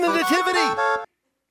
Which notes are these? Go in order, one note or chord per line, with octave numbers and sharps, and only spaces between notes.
G3 B4 D6
F#5 C#6
A4 G5 C#6 E6
A4 C#5 F5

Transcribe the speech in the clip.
the Nativity.